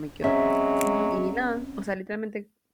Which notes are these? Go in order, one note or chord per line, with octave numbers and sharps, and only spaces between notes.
F#3 G#3 C4 C#4 E5